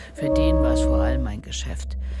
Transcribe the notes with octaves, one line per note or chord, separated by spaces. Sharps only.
D#4 C#5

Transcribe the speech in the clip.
Für den war es vor allem ein Geschäft.